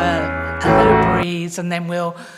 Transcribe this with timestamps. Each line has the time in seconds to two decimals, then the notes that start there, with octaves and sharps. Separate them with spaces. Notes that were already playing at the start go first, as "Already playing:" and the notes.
Already playing: E2 E3 C#4
0.64 A1 A2 E3 F#4
0.78 A4
0.91 F#4